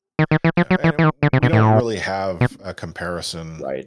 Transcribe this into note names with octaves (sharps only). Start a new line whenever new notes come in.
D#3
D#3
E3
F3
F#3
E3
E3
D#3
D3
C3
B2
A2
B2